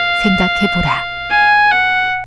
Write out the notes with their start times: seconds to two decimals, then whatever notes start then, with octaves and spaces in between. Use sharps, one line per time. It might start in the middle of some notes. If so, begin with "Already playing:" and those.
Already playing: F5
1.30 G#5
1.71 F#5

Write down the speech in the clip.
생각해 보라.